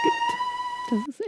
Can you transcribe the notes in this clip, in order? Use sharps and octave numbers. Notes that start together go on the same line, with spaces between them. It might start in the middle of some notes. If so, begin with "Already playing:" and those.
Already playing: A#5
B5